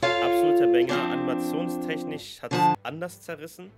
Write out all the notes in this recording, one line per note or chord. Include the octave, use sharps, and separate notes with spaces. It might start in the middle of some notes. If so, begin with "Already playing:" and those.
F4 A4 C#5 F5
F3 C4 D4
D3 F3 A5